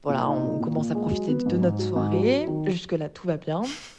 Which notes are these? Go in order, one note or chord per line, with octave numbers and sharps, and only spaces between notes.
A#2
D#4
A#2
A#2
A#2
G#3
F#3
B3
G#2
G#2
F#3
G#2
F#3
F#3
D#3